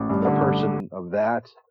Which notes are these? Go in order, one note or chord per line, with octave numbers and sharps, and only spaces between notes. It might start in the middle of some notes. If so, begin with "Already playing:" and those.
Already playing: A1
G2
D3
G2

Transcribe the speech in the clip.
a person of that